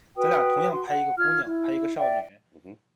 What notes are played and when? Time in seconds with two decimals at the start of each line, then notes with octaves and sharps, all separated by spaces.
0.17 F#4 B4 G5 D#6
0.71 F#4 C6
0.86 F#5
1.18 F4 F6 G#6
1.47 E4
1.98 D5 E5 G5